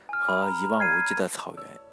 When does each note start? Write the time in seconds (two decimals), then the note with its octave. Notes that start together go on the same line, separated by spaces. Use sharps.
0.09 G#5 F6
0.28 B5
0.43 A#5
0.79 F6 G#6 C7 D#7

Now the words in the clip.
和一望无际的草原。